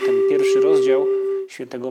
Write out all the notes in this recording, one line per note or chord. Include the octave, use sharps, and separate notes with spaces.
G4